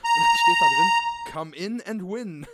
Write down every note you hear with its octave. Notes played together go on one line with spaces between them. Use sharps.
A#5